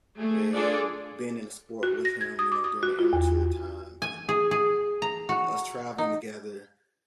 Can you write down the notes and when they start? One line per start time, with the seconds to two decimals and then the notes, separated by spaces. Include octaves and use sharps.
0.16 A3 G#4
0.54 D4 F4 G#4 A4 D5
1.83 F#4
2.05 A#6
2.21 G#6
2.39 D#6
2.52 D6
2.64 D#6
2.83 F#4
2.99 F4
3.13 E2
4.02 G#5
4.29 G#4
4.51 G#4
5.02 A#5
5.29 F#4
5.98 D#4